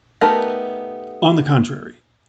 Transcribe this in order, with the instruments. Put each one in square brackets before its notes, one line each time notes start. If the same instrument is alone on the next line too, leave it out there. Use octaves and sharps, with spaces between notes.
[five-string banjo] A3 B3 D#4 G4 A#4